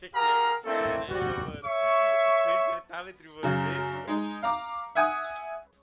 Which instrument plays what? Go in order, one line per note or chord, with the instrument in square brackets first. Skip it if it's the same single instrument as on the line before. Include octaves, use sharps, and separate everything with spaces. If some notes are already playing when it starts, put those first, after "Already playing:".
[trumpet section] G4 G#4 A#4 F5 F#5 A#5
A3 A#3 C4 D4 E4 A4
G3 F#4
C#5 E5 C#6
[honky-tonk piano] F#2 C#3
G#3 D#4
F5 A#5 D6
E5 F#5 G#5 D#6